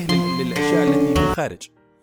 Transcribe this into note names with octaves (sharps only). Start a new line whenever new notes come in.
F3 C6
D3
C#4
D#2 F#3